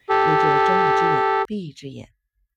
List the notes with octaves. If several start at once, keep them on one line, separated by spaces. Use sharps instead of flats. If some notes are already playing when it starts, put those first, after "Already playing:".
G4 A4